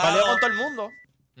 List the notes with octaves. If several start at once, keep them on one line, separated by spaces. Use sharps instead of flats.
E6
A6
B6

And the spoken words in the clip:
con dudado. todo el mundo.